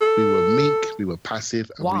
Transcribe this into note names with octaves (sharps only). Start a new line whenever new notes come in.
A4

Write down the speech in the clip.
we were meek, we were passive, and Why?